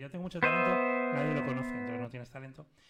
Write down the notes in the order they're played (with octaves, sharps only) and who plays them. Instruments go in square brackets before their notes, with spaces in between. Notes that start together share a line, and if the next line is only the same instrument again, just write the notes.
[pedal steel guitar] B3 C5 D#5 E5